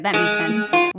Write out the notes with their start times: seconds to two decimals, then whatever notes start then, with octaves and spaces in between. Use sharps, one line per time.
0.14 G#3
0.73 F4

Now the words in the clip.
That makes sense. Mm-hmm.